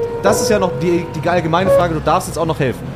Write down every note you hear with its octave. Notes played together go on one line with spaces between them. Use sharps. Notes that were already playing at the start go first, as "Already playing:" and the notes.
Already playing: A#4
B4
C#5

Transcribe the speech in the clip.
das ist ja noch die, die allgemeine Frage, du darfst jetzt auch noch helfen.